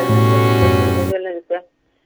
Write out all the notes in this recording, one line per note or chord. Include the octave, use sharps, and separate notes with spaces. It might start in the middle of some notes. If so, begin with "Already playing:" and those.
Already playing: B2 G3 C#4 F#4
A2
F#2